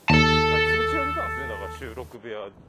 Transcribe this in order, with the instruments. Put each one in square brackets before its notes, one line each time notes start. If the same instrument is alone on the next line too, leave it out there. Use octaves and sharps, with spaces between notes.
[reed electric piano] D#2 [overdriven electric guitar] A4 A5